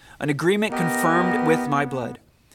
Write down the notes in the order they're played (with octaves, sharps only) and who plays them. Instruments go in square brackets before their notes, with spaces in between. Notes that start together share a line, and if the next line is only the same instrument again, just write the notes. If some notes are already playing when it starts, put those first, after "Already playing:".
[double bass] B3 [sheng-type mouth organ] G4 A#4 D#5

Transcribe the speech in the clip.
an agreement confirmed with my blood.